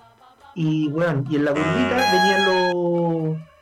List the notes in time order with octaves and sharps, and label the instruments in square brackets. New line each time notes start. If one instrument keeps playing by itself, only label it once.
[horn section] F#2
G#5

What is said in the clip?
y weón, y en la curvita venían los